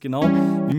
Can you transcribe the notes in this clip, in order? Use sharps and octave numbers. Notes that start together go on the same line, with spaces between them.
E3 G3 C#4